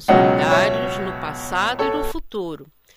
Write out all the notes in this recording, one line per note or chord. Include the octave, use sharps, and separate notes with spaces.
C#2 B2 F#3 C#4 D#5 F#5
C#5 E5
A4 C#5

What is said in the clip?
solidários no passado e no futuro,